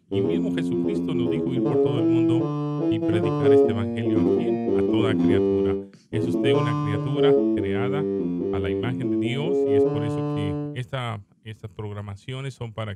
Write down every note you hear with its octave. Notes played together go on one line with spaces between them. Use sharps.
G2
E2
F2
F2
E2
F2
F2
E2
E2
F2
A2
D3
C#3
D3
E3
D3
E3
E3
F3
D3
C#3
A#2
A2
F2
G2
A#2
A#2
G2
A2
G2
F2
F2
G2
E2
F2
A2
C#3
D3
D3
C#3
A2
G2
F2
G2
G2
F2
A2
A#2
C#3
C#3
D3